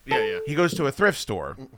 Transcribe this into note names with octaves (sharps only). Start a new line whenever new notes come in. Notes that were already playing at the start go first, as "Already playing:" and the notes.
A4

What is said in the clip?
Yeah, yeah. He goes to a thrift store